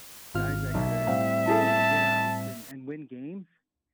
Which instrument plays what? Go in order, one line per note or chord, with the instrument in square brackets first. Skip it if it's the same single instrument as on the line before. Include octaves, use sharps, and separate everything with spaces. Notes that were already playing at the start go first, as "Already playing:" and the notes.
[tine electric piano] G#1 F6 [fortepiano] F4
[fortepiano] B1 [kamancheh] E5
[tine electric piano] A2 G3 C4 [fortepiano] F5
[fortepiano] E4 G#4 A4 [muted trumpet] A5